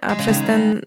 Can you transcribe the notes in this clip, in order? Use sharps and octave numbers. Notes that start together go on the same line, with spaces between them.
G#3
C#3
D#3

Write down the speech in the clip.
a przez ten